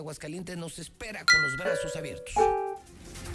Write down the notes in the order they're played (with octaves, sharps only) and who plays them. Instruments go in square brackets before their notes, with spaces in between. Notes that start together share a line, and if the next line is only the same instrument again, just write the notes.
[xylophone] F6 B6
[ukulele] B4 C#5 D5
G4 A4 G#5